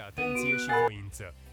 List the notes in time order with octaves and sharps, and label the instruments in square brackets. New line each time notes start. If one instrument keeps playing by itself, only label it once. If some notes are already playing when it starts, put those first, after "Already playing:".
[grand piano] B3 [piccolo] D#7
[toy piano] F#4 [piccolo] D7
[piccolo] F#6
[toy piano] G#4 A#4 B5 [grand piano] F#5 A6 C7 [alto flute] G#5